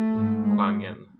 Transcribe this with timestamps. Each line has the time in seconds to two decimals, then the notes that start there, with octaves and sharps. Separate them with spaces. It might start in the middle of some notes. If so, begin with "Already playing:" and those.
Already playing: A3
0.13 G#2
0.44 G#3